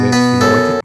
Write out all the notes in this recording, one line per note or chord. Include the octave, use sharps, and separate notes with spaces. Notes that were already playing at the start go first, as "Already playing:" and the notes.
Already playing: B2
B3 B4
F#2 A4